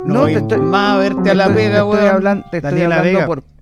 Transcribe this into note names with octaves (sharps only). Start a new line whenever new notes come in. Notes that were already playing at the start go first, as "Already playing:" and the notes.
Already playing: F#4
A2
C4 G4
C4
F#3
A2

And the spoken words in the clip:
No, No, voy estoy- más a verte Te a la estoy- pega, te estoy weón. hablando, te estoy hablando por,